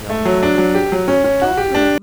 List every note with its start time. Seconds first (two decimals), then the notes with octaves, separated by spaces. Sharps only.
0.09 A3
0.25 F#3
0.43 D4
0.58 F#3
0.74 G4
0.92 F#3
1.08 C#4
1.24 C#4
1.42 F#4
1.57 G4
1.75 D4